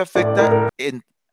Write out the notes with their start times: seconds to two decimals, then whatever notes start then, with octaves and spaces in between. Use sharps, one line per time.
0.15 A2 D5
0.39 A2 A#4
0.52 A#4